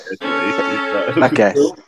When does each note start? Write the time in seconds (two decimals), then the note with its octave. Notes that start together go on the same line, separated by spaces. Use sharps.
0.21 C#4 A4